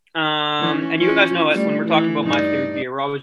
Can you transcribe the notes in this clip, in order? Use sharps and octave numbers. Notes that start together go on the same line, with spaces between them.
E3 C#4
E3 C#4 F4
G3 A3
E3
G2 D#4 D5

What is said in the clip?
Um, and you guys know it when we're talking about my favorite beer, we're always